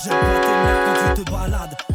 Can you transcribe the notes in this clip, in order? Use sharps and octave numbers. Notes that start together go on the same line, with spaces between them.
C#4 F#4 G#4 B4 G#5